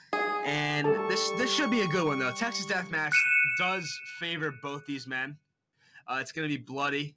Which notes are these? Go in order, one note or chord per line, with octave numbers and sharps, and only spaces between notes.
G#4
G3 A4 A5 C#6
F#6 C#7 D#7 E7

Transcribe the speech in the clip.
And this this should be a good one though. Texas Death Match does favor both these men. Uh, it's going to be bloody.